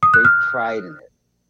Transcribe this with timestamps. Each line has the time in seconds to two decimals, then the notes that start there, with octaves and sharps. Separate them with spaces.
0.03 D#6
0.14 F#6
0.25 F6